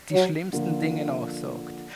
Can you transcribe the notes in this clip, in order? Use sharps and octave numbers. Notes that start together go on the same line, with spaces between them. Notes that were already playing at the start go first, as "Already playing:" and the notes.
F#3
D3 F3 A#3 F4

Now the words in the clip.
die schlimmsten Dinge nachsagt.